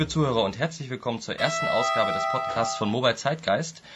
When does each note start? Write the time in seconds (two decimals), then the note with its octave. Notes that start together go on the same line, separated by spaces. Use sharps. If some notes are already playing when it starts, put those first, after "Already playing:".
1.38 E5
1.73 G5 D#6